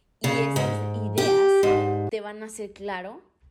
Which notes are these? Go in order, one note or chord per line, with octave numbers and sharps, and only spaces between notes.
C#3
G#2
G4
G#2